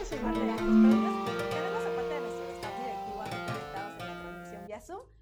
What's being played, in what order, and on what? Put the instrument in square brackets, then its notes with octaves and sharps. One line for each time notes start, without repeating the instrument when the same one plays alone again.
[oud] A3
[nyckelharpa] E4
[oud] G3
[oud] A3 [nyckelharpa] F4
[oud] G3 [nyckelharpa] G4
[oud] F3 [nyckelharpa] A#4
[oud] G3
F3
G3
E3
F3
C3
D3
E3
F3